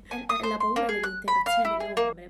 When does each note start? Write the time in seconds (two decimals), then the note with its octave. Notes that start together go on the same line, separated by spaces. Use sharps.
0.11 G#5
0.29 D#6
0.43 C5
0.60 C6
0.76 A#3
0.89 G#4
1.03 F#6
1.28 B5
1.46 F5
1.65 E4
1.80 G#4
1.97 A#3